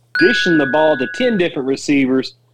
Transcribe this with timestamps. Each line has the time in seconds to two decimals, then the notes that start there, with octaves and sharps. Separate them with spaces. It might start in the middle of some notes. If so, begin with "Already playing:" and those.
0.15 F#6 G#6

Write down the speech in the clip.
dishing the ball to 10 different receivers.